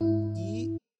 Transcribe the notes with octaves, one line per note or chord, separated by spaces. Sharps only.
G#2 E4